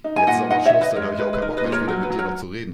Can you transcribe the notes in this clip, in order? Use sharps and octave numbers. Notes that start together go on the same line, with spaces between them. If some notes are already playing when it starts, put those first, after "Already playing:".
D#4
G#5
A#2 D#5 F#5
D#4 D#5 F#5
C#5 E5
D#4
B4 D#5
G#3 A#4 C#5
G#3 B4
B4
D#4 A#4
B4 D#5
A#2
A#4 C#5
F#3 A#4
B4
F#3
A#4 C#5